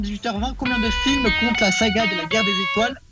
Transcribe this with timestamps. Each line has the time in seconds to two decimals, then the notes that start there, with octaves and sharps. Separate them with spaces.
0.67 B4
1.26 D#4
1.55 F#5
2.00 D#4
2.31 C#5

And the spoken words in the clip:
18h20, combien de films compte la saga de la guerre des étoiles?